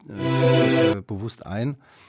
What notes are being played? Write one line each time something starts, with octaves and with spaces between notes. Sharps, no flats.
C3 E4 B4